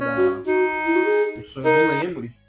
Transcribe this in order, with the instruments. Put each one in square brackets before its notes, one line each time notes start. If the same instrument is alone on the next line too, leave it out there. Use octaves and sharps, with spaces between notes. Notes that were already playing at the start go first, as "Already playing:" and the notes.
Already playing: [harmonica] C#4
[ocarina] F#4
[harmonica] D#4 [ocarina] F#4
[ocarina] E4
F#4
G#4
[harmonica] D#4 [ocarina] A#4